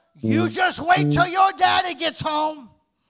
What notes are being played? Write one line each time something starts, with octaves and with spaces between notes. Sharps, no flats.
A2
D3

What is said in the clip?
you just wait till your daddy gets home.